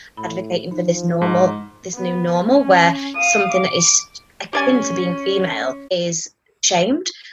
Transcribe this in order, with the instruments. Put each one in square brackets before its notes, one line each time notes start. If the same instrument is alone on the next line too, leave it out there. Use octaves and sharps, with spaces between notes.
[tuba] A2 [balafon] B5
[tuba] F3 [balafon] D#4
[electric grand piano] G#2 [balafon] D#4 A5
[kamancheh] B3
C#4
F5 D#6
D6
[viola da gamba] C#4 [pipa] G4 D5 G#5